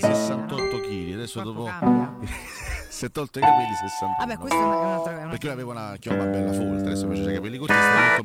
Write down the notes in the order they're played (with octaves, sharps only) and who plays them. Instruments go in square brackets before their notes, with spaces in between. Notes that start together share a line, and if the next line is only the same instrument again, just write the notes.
[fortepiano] A2 D#5
[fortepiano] G4 [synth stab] C7
[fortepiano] B2 [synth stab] G3 B3
[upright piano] F#5 A5
[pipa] E3
[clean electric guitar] G2
[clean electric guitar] G#2 D#4 [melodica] B4 D5
[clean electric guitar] E3 A3 A#4